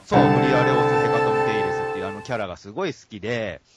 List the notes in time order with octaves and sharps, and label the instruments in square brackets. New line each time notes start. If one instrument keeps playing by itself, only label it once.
[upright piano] C2 D3 [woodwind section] C4 A4 A5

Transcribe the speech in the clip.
そう、ブリアレオス・ヘカトン・ケイレスっていうあのキャラがすごい好きで、